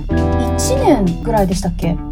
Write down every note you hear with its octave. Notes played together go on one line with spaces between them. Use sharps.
E2 G3 B3 E4 G#6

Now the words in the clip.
1年ぐらいでしたっけ？